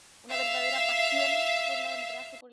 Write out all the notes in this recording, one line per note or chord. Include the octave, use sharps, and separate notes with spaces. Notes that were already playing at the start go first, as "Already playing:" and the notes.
E5 F5